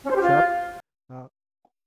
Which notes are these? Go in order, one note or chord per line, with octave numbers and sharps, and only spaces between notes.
C#4
C5
G4
F4